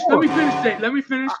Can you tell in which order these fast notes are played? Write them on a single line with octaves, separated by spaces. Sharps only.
G#2 F2 D3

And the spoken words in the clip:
before. Let me finish, Zay. Let me finish.